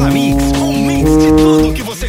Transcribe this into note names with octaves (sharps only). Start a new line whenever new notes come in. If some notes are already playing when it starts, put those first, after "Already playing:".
Already playing: C#3
D#3